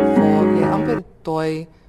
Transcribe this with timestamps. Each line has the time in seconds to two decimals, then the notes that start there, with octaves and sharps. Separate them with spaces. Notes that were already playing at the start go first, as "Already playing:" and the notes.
Already playing: G#2 F#3 C#4 D#4 F#4 G#4
0.16 G#2
0.39 F#3
0.62 D#2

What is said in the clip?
waar jy amper daai